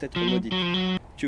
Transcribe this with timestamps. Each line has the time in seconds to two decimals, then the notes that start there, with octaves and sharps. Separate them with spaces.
0.16 F3
0.27 F#3
0.52 F#3
0.62 F3
0.74 F#3